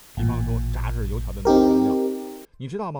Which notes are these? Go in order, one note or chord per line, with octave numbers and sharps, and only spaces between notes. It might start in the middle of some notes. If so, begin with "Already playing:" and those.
A1 A#2
C4 D#4 G4 A#4